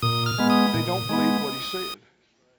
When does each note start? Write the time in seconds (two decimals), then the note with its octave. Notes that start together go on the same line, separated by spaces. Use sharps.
0.02 A#2 D#6
0.26 F6
0.38 G#3 B3
0.50 D#6
0.74 A#2
1.09 G#3 B3